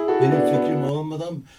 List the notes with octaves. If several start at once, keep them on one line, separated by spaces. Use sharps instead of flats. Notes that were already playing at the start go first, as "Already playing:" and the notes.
Already playing: E4 G#4
F#4 A4
B3 D4
B3